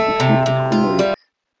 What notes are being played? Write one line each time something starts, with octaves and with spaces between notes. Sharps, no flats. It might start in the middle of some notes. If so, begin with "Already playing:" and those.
Already playing: A3 E5
C3
C3
F4
G3